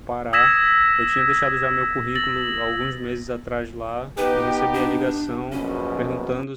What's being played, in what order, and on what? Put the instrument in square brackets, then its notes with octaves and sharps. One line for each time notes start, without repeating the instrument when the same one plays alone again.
[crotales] D#6 E6 G#6 A#6 B6 E7
A6 A#6 F#7
[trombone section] B3 D#4 G4 [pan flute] B4
[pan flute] D4
[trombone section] A#1 F#2 B2 [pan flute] C#4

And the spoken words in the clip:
Pará. Eu tinha deixado já meu currículo alguns meses atrás lá e recebi a ligação perguntando